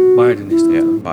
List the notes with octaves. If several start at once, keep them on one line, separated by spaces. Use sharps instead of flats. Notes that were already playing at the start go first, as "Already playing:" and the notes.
Already playing: F#4
E4